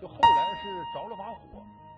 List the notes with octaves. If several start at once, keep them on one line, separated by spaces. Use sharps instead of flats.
A#5